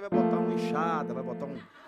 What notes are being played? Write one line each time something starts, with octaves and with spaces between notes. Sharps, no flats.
F3 A3 A#3